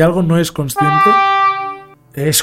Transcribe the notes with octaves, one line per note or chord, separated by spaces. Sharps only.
G4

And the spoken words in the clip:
algo no es consciente, es